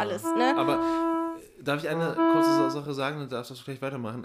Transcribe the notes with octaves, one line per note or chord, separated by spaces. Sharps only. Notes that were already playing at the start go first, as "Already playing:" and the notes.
E4
E3
E4